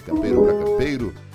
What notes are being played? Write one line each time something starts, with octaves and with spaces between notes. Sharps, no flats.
D#4
E4
B3
F#4
G#3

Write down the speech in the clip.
campeiro para campeiro,